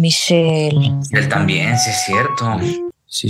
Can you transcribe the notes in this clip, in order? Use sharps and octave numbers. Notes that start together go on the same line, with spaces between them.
C#3
C#3
D#3
F#5
C#6
F4